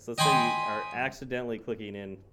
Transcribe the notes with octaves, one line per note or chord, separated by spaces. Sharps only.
D#5 G5 G#5 B5 C6 D6